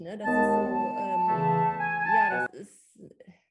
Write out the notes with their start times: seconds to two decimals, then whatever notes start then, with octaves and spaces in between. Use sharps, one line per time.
0.23 D#2 D#3 G#3 B3 A5
0.50 A5
0.75 A5
1.27 E2 C#3 E3 A3
1.79 G#5
2.05 A5
2.22 G#5
2.30 B2 F#5